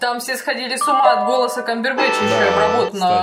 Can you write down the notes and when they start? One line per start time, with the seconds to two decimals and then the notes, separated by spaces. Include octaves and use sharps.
0.81 D6
1.04 D#5 F#5 B5
1.98 D#4 F#4 G4 A4 B4 A#5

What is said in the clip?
там все сходили с ума от голоса Камбербэтча еще Да, обработано.